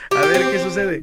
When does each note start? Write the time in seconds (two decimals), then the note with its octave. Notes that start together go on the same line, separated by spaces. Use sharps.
0.11 G4
0.23 G4
0.34 C4